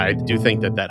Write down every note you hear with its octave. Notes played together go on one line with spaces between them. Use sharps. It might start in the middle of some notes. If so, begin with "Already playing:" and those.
Already playing: E2 A2 G#3
B2
A2
A2